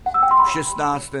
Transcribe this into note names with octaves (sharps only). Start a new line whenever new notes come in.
F#5
E6
G5
C6
B5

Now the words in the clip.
v 16.